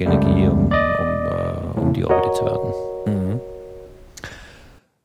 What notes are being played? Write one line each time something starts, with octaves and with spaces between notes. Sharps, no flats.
C#2 F#2 G3 A3
D5 D#5
A2 C#3
F#4 A#4 C#5 D#5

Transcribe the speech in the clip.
Energie, um, um, um die Orbite zu werden. Mhm.